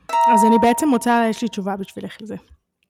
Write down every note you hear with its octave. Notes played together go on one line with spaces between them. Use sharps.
E5 A#5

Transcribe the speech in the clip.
אז אני בעצם רוצה, יש לי תשובה בשבילך לזה.